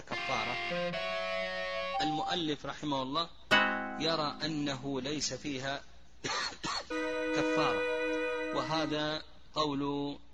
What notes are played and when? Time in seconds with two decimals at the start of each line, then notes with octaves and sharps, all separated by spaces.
0.13 F4 G4
0.70 F3 C5
0.93 C#5 E5 F#5
1.94 G5
3.51 G#3 C4 E4 F#4 F#5
6.91 D#4 B4 B6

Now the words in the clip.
كفارة؟ المؤلف رحمه الله يرى أنه ليس فيها كفارة. وهذا قول